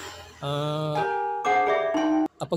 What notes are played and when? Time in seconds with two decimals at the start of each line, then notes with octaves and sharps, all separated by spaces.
0.95 G4 A#4 G#5
1.45 D4 G#4 C5 F#5 D6
1.67 G4 G#4 D5 E5
1.94 D#4 F#4 G5 C6